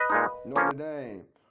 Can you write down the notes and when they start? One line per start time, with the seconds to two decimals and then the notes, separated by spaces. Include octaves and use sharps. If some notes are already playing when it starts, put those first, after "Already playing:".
Already playing: B4 D#5
0.10 A#2 G#3 D#4
0.56 F3 A#3 C#4